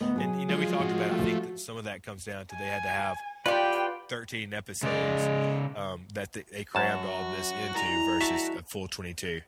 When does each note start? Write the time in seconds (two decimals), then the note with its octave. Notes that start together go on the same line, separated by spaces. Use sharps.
0.01 D2 B3 D#5
0.16 F#3 G#4
0.49 F3 G#3
0.80 F#4
1.11 F3 A3
2.52 G#5
3.46 F4 G4 B4 D5 F#5 G5
4.83 C#3 G#3 D5
6.75 F#2 F#4 A5
7.75 E3 G3 G#3 A#5
8.21 F#4 E5 A5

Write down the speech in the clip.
And you know, we talked about. It. I think that some of that comes down to they had to have thirteen episodes um, that they, they crammed all this into versus a full twenty-two.